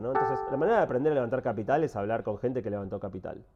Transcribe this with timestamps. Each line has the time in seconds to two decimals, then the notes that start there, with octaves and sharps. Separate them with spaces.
0.15 G4 A4 F#5 A5